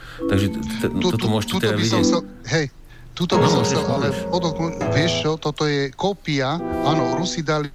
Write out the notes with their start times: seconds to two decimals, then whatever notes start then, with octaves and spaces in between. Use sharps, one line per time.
0.19 C#4 E4 B4
0.48 A3
0.78 A#3
1.91 G3 B3 D4 E4 B4
3.31 F2 F#3 G#3 G#4 A#4 C#5
4.81 E2 A2 C#3
6.59 B2 F3 E4 G4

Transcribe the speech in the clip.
Takže t- t- toto môžete teda vidieť. Sa, hej, tuto by no, som chcel, ale podotknúť, vieš čo, toto je kópia, áno, Rusi dali